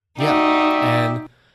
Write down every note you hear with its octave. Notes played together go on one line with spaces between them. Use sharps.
D#4 F#4 G4 D5 E5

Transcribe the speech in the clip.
Yeah, and